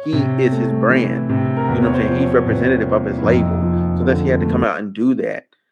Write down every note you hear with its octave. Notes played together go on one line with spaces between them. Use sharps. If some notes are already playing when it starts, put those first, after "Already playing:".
Already playing: C#5
C3
A3
E3
C3
A#4
E2 B4
C#5
C5
F3
C#5
C3 B4
A#3
E4
F2 D#4
F3
D3
A3